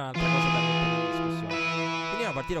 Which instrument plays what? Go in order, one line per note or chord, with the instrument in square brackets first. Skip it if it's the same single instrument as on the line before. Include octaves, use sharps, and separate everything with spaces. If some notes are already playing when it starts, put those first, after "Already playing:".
[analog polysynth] E3 [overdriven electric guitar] F4 G#4
[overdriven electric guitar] B4 E5